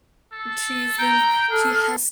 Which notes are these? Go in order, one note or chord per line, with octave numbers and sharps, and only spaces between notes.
A4
G5 A#5
G#4 A4 F6